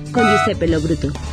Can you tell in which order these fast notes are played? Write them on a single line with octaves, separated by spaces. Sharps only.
F#5 D#6 E6 E5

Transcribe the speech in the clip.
Con Giuseppe Lobruto.